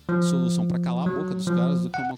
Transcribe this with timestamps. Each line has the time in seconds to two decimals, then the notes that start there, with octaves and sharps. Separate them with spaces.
0.09 F3
1.06 F#3
1.47 F3
1.94 F#5